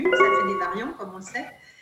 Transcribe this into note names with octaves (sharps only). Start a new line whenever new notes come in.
F#4
C5
G4